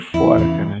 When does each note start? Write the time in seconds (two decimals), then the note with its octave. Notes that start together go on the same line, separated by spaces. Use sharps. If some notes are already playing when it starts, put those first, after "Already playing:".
0.14 E2 E4
0.38 C#3 E3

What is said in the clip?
Fora, cara.